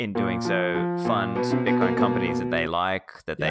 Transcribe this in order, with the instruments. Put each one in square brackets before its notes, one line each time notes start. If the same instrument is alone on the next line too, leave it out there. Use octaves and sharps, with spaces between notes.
[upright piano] A#2 A#3
F3
F3
A#2
B2 B3
C3 C4
B2 B3
A#3
B2 A#3
B2